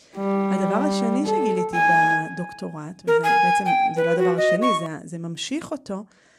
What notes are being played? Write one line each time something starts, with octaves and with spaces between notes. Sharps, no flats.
G3
A4
G#5
A#4
G#5
G5
B4
F#4
D#5
C#6